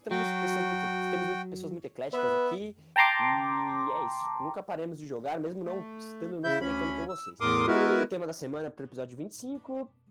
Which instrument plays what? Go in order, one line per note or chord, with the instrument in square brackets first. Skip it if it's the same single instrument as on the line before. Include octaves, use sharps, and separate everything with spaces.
[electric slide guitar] F#3 [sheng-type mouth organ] F#4 G5
[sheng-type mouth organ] B3 E5 [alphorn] B4
[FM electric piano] G5 A5 A#5 C6 D6
[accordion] A3
C#3 E4 E5 G6
D2 C#4 B5
E6
E2 A2 A#4 C6 D6 D#6
G#3 B3 E4 F#4 A#4 B4